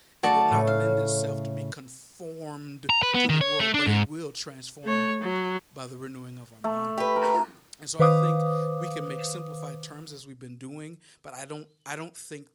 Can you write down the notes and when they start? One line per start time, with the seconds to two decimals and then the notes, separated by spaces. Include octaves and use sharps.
0.23 A3 F#4 D5 A5
0.51 A2 C#3 A3
0.67 F5
2.90 A#5
3.03 B4
3.14 B3
3.30 D#3
3.41 C#5
3.60 A3
3.74 D4
3.87 G#2
4.84 A3 C#5
5.21 F#3
6.64 A3
6.98 G4 B4
7.16 A#4
7.99 D#3 B4 C5 F5 D6 D#6